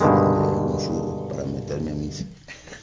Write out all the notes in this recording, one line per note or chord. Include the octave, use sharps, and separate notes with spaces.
G2 B2 D3 D#3 G#3